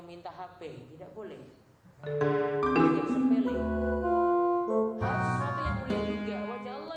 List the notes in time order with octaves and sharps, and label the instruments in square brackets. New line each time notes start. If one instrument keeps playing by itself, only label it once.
[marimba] D3 A4
[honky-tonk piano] D3 [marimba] G#4
[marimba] C4 [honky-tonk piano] D6 G6
[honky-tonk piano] E3 [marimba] D4 E4
[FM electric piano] B3 C4
[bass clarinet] D2 [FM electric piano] B4 B5 F#6
[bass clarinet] F4
[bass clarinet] A3 [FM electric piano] A4 C5
[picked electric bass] G#2 B2 F#3 [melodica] D#4 F#4 G5
[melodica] F4 C#5
[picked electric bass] D#2 A2 G3 [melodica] F5
[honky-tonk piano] G#3